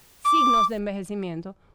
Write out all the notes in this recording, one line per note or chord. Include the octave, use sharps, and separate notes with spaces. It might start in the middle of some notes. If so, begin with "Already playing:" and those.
D6